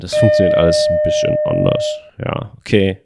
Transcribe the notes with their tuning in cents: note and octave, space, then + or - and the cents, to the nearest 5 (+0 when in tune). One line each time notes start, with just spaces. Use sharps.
D#5 -45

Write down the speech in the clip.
Das funktioniert alles ein bisschen anders. Ja, okay.